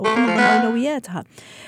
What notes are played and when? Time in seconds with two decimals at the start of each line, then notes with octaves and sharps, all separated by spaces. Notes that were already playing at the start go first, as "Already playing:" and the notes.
0.04 A3
0.16 A#3
0.27 F3
0.38 B3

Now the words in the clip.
أو تنظم أولوياتها.